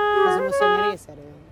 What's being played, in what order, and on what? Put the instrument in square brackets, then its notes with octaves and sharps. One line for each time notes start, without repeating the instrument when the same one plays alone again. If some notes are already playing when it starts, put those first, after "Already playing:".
Already playing: [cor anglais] G#4
[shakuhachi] G4
F#4
C5
C#5
[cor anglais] G#4
G#4